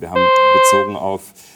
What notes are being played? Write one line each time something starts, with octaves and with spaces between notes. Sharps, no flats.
C5